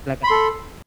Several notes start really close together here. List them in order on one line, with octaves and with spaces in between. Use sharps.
B5 C6 A4